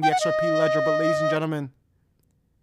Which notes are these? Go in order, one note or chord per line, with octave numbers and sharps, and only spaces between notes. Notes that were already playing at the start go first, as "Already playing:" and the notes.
G5
F#5
D#5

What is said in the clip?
the XRP ledger. But, ladies and gentlemen,